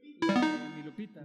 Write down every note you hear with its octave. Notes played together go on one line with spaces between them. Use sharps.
E4
G3
B3
D#4